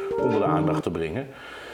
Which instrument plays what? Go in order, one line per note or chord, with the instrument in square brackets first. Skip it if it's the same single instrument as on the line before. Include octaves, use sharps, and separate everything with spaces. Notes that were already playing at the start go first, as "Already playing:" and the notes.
Already playing: [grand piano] G4
[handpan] A#4
[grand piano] D4 [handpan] A4
[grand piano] D#3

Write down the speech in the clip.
onder de aandacht te brengen.